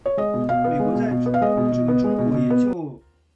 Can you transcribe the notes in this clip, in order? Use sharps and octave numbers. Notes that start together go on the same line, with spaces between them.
C#5
G#3 D#5
B2
B2 F5
B3
G#3
B2
B2
B3
F5
G#3 D#5
B2
B2
B3
G#3
B2
B2
B3